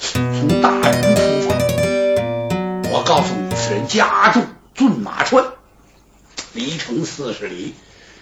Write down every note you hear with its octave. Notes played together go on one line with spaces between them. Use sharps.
B2
G3
B2 D5
D#5
D5
G3 D#5
B2 D#5
D5
C#5
D5
G3
A#2
F#3
A#2 D#5
F#3
A#2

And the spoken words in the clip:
从大局出发。我告诉你，此人家住骏马川。离城四十里，